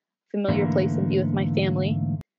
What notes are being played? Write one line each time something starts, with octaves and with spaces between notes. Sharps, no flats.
G#2 D3 E3 A3 A#3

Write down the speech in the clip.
familiar place and be with my family.